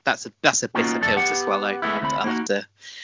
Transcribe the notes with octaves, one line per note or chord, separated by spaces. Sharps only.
A#3 B3 C#4 D#4 F4 F#4
B1 F2 A3 A4 D5
B3 G4 F#5
G#3 A3 B3 E4
D2 C4 B5
A#3 D#4 F#4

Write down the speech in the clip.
that's a that's a bitter pill to swallow. I'll, I'll, have to